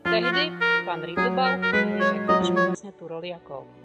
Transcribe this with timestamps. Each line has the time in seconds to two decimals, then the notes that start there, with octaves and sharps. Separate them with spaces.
0.05 F3 F4
0.23 F4
0.32 F#4
0.61 A#4
1.17 F#3 G#4
1.45 A#4
1.62 A#4
1.73 G#3 B4
2.01 C#5
2.29 F#3 D#5
2.41 F3
2.57 C#5